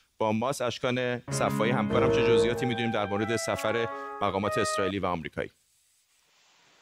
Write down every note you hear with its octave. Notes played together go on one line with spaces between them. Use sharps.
C#3 G#3
A1 A#4 G7
G5
E5
C#4
G#4
D#5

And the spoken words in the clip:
با ماس اشکان صفایی همکارم چه جزئیاتی می‌دونیم در مورد سفر مقامات اسرائیلی و آمریکایی؟